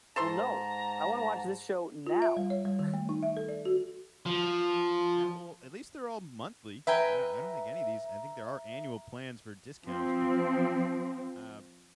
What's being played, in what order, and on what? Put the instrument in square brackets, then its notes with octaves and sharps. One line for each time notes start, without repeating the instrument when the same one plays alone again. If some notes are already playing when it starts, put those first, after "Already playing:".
[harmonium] G#2 A5 [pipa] A4 C5 C6 [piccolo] A#5
[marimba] F4
E5
G3
C#5
G3
D#3
A3
D#4
E5
A4
D5
F#4
[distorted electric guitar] F3
[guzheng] B4 G5 G#5 [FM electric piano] E5 A#5
[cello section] F3 C4